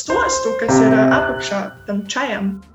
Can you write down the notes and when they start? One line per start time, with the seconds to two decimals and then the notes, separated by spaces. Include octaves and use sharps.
0.10 C5
0.69 C3
1.12 F#6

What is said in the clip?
stostu, kas ir apakšā tam čajam.